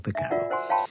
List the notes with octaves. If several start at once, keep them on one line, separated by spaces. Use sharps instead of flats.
E5 G#5
F4 F#4 A#4 D5 E5 F#5
A#4 C5 F#5 G#5 C6
C#5 F5 G5 A5 B5 C6